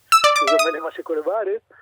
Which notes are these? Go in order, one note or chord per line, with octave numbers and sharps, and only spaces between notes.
E6
D5
D6
E5
D#6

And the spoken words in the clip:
שהוא דומה למה שקורה בארץ,